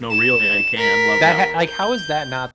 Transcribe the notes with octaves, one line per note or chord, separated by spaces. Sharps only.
E7
A#4 B6
G6